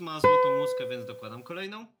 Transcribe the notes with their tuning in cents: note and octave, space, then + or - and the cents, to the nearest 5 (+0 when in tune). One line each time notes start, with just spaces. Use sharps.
B4 +45